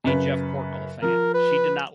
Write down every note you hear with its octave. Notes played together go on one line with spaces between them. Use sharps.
F#2 C#3 B4
F3 A#4
B4